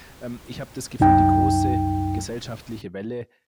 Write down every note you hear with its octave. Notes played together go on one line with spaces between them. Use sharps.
C2 F#2 D#4 G5